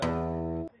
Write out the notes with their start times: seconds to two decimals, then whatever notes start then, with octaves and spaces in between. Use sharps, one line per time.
0.02 E2